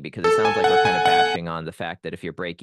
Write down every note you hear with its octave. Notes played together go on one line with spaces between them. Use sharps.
A4
G#5
F#5
G#5
F#5